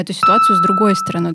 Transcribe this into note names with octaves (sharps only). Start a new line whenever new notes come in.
E6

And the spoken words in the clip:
эту ситуацию с другой стороны.